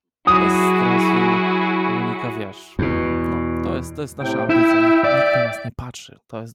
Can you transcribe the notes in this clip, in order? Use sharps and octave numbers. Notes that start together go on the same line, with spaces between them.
F#3 E4 F#4 G#4 D#6
E2 B2
A2 C3 G5
E4 E5 G5
D5